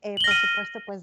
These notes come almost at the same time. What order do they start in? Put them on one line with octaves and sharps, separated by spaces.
F#7 G7 A#6 F6 D#7